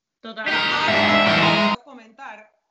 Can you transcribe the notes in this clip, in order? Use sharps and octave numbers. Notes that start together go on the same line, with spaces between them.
G4 A#4
G#2 D4 E5
E5
E3 A#3 E5 G5
G#3 A#5